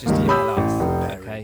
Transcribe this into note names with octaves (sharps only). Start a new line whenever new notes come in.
C#2 G2 D#3 A#3
G4 C#5 B5 D#6 E6 G6
A1
F1